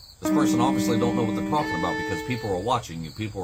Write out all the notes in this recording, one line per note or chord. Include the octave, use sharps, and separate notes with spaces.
F#3 G3 D#4
A4